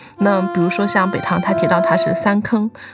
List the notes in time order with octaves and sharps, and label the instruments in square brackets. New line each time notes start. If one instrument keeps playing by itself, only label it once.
[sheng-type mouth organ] F4
G5
[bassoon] E4 [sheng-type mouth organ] F4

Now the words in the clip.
那比如说像北堂，他提到他是三坑，